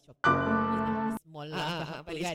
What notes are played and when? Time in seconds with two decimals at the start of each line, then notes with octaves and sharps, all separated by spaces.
0.24 F#1 D6 F#6
0.46 A3